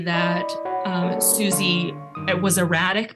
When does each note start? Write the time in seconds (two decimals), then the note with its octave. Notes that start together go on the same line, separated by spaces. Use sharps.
0.13 E4 D5 D#5 B5
0.65 F#4 C#5 F#5 B5
1.02 G3 A#3 C#4 A4 C#5
1.52 D3 F5 C6 C#6
2.15 G2 D#3 D#6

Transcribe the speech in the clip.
that um, Susie uh, was erratic